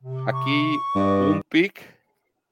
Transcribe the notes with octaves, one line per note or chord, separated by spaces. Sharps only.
C3
C#6
G2 B4 D5 D#5